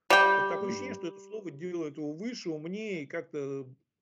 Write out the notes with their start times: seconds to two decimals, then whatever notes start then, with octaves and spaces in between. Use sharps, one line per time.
0.10 G3 G5